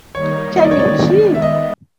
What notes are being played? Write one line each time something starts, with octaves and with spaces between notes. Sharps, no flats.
D#3 G3 A#3 D#4 C#5
D#5
D5
C#5
D5
D#3 G#3 B3
E5
D#5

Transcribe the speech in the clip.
quer mentir?